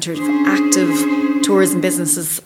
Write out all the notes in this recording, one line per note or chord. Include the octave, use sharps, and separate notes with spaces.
C#4 D4 G#4 C5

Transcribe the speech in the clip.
terms of active tourism businesses